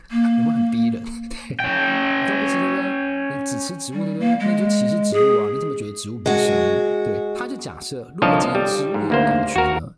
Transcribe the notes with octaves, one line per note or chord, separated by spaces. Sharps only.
A#3
C#4 G5
G3
A#3
G#3
G#4
G#3 F#4
C2 D3 F3 C#5 D#5 A5
G3
G#2
D2 A#3 C5
F#4 A#4